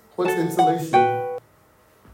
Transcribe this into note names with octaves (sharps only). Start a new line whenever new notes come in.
F#4 A4 A5
F#5
F#4 B4 G5